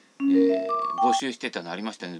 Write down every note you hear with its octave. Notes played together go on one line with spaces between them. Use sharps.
C#4
A#4
E5
D6
C#6
G5